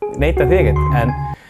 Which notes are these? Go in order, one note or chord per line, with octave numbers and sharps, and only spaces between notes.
G#4
C2
F#4
D2
D3
C6
C#3
G#5